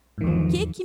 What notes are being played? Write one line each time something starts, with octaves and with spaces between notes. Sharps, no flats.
E2 G#2 D#3 F3